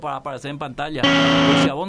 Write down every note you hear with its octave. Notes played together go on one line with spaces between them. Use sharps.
E2 C#4